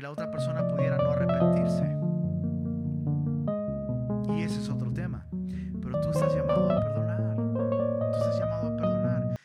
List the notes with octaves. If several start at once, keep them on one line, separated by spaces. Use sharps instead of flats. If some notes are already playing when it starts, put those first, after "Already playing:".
A3 D#5
C3 D#5
F3 D5
C3 C#5
F2 D5
F3
E5
F3 D#5
A3
D3
F3
F#2
A#3
A#3
D3
D3
A#3
G#3 D#5
C#2
B2
G#3
G#3
G#3
B2
C#2
D#2
F#3
D#2
A3
D#3 D5
D#3 C5
C#5
D#2
D5
F#3
E5
A2 D#5
A2
A2
A#3
C5
A#3 C#5
C#5
A#3 D5
A2 D#5
D#5
A2 D5
C2 D#5
A#3
F#3 D#5
B2